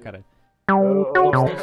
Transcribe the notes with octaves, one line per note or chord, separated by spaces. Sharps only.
G3
F#4
C3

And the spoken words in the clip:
cara. Ô, ô, Somos ô, todos